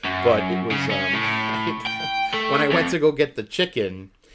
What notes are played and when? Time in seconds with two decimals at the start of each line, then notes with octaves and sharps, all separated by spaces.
0.05 F#2
0.71 C#3
0.91 C#4
1.13 A2
1.87 G5
2.34 A3
2.71 F2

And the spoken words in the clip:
But it was um, when I went to go get the chicken,